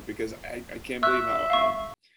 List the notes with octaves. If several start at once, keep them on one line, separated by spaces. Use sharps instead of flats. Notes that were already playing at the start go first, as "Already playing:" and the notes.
E5 C#6 E6 F#6
F5 C#6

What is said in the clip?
Because I, I can't believe how um,